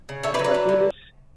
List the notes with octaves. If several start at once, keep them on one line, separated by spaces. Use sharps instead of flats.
C#3
D3 C#5 E5
B4 D5
F#3 C#5
B4 D5
D3
D3